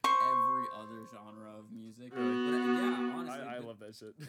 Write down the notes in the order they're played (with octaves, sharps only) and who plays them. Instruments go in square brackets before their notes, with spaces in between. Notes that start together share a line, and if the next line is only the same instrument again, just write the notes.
[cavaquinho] C5 C#6
[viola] B3 F#4